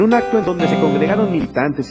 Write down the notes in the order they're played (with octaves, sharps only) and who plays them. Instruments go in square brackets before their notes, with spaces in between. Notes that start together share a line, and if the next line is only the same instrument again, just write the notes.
[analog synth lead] G4 [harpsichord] B4
[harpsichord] C3 F3 [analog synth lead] G3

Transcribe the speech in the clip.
un acto en donde se congregaron militantes